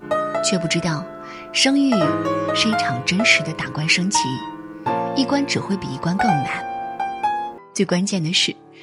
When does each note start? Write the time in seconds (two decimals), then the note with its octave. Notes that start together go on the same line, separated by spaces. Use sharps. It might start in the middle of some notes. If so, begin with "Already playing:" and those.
Already playing: D3 F3 G#3
0.11 D#5
0.35 E5
1.92 E5
2.01 G#2 E3 G#3 D#5
2.25 C#5
2.48 D#5
2.72 F5
3.19 E5
4.15 A#5
4.86 A#2 F3 A#3 C#4 A5
6.19 F#5
6.28 G5
7.00 G5
7.23 G#5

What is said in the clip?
却不知道生育是一场真实的打怪升级，一关只会比一关更难。最关键的是。